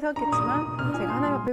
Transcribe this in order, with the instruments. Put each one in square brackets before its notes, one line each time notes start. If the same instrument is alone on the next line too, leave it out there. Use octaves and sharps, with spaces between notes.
[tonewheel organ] D4 [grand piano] A#5
[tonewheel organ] A#2 [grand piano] D#6
[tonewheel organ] A#2
A#2
[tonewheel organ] D4 [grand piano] F6
[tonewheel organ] F4 [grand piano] G#5
[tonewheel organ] A#2 [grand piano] C6
[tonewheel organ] G3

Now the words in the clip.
생각했지만 네. 제가 하나님 앞에